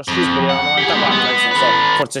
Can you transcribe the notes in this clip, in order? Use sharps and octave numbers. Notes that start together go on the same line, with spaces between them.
F2
F#5
G4 G#4
G#3 B3
B3
A4 B4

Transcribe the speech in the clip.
la Shrewsbury erano 94 adesso non so forse